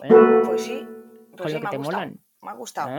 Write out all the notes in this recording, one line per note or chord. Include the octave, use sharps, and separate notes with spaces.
A3 A#3 F#4 A4 B4